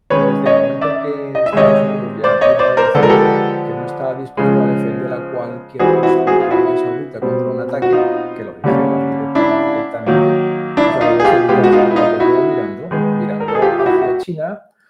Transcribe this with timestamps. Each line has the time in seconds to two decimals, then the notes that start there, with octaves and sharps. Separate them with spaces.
0.10 D#3 G#3 C#4 B4 C#5
0.46 C#5 D#5
0.81 D5 E5
1.35 D#5
1.46 E5
1.53 C3 D#3 G#3 C#5 D#5
2.24 C5 D5
2.41 C#5 D#5
2.59 C5 D5
2.77 A#4 C5
2.95 D3 F3 G#3 B3 A4
3.03 A#4
3.09 G4 A4
4.37 C#3 F3 G#3
5.79 E3 G3 C4 F#4 G#4
6.03 E4 F#4
6.27 F#4 G#4
6.40 F4
6.51 E4 F#4
7.22 B2 G3 C4
7.82 F#4
7.92 D#4 F4
8.64 D3 G3 A#3 C#4
9.35 D4 E4
10.06 D#3 F#3 A#3
10.77 D4 E4
11.01 D#4 F4
11.20 G#4
11.25 F4 G4
11.48 B2 G#3 B3 F4 G4
11.64 F#4
11.72 D#4 F4
11.91 E4
11.96 D#4 F4
12.20 E4 F#4
12.91 D#3 G#3 B3
13.40 A#4
13.48 A4
13.55 G#4
13.62 F4 G4
13.79 G4
13.86 E4 F#4
14.02 F#4